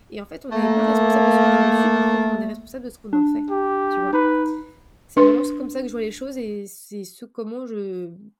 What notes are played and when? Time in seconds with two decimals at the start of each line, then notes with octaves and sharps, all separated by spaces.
0.52 A3 A#3
3.13 D4
3.50 G4
4.13 D#4 B4
5.17 D4 B4 C6